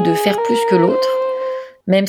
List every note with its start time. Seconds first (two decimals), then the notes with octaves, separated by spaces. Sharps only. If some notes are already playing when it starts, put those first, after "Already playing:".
Already playing: G#4
0.38 A#4
0.91 C5